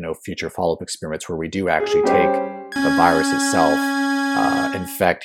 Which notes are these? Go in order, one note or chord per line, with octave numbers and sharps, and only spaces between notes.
G#4
G3 C#4 G4 C5
C#4 G#6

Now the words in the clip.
know, future follow-up experiments where we do actually take the virus itself uh, infect